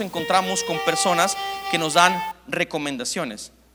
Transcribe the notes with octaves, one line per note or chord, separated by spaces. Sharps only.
A#4
A#4
G4
G4
G4
A4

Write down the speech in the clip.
encontramos con personas que nos dan recomendaciones.